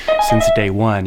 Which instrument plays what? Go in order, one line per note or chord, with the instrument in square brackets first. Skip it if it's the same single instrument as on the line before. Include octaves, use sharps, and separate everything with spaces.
[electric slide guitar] D#5
G#5
D#5
E5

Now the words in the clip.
since day one.